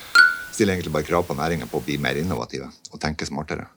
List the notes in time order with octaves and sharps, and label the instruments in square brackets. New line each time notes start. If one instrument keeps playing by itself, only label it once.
[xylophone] F6 F#6